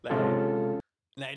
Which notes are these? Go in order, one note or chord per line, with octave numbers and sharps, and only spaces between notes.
C3 G#3 C#4 F4 A4